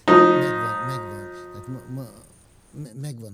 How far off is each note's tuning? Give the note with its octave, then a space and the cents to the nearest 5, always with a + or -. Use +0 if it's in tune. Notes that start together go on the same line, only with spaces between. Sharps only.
F3 +35 D#4 +0